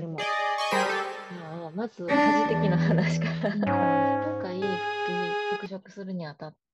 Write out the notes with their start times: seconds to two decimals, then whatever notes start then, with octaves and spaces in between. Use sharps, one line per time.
0.18 G#4 D5 D#5
0.58 D#5 G#5 C#6
0.71 G3 G#4 A#4 C5 B6 D#7
0.86 G4 A4
2.08 D4
2.50 E2
3.67 G#2 C#4
4.62 G#4